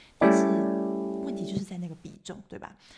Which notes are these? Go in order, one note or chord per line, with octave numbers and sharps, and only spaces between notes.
G3 A3 C#4 E4 D5